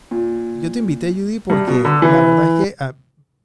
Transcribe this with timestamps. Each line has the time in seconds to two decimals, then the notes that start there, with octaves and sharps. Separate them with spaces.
0.11 A#2
1.50 G2
1.67 B2
1.85 D3
2.02 E3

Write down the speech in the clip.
yo te invité, Judy, porque la verdad es que a